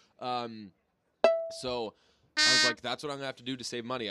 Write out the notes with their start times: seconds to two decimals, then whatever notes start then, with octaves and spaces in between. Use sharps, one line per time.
1.24 E5
2.38 D#4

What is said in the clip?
Um, so I was like, that's what I'm gonna have to do to save money.